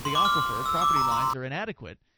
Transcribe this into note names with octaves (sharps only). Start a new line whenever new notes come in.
C6
D6
F6
E6
D6
A#5
C6